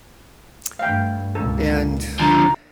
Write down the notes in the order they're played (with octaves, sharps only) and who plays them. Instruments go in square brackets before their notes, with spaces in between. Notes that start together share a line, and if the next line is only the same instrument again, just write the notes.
[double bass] G2 A3 [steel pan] F5 G5
[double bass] C#2 A#2 [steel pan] A4
[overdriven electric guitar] D3 F3 [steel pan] A5 [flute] A#5